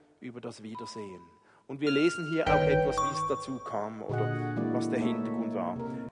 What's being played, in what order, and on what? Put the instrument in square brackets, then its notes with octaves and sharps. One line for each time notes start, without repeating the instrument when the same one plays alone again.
[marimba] B5
[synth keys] F6
[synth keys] G1 D#3 G5 [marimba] A#4 B4 C#5
[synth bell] C#6
[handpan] A#2 D3 F#4 G#4 D#5 F#5
E3 G#3 A#3 E4 F#4 D5
A3 A#3 D#4 A4 C#5 E5
C3 A#4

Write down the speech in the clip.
über das Wiedersehen. Und wir lesen hier auch etwas, wie es dazu kam oder was der Hintergrund war.